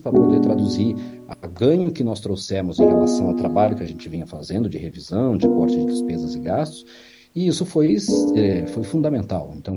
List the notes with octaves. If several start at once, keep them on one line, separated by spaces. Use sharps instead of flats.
B2 G#3 D4 F#4
B3 F4 G#4 D#5
B3 F4 A#4 F5
A#3 D4 G#4 B4